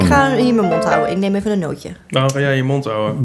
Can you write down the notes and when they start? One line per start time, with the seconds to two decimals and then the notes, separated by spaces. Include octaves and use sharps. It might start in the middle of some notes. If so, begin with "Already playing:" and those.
0.10 D3
0.40 A3
0.63 F5
0.71 A3 C5 E5
0.91 D5 F5